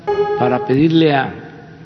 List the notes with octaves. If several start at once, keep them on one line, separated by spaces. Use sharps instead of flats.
G#4